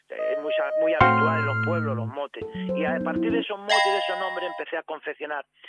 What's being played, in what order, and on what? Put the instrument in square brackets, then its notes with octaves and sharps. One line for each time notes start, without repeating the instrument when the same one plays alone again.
[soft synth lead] D#5
[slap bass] A2 A3 [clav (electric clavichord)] C4 F#4 F5 [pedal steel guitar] C6 [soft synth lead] F6
[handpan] A4
F#3
C5
B3
D#4
E4
C#4
[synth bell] D#5 F5 G5 B5 A#6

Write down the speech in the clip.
Es muy, muy habitual en los pueblos los motes. Y a partir de esos motes y de esos nombres empecé a confeccionar